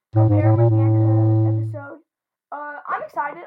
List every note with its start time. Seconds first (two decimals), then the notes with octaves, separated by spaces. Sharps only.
0.16 A2
0.29 G#2
0.42 A2
0.56 A#2
0.70 A2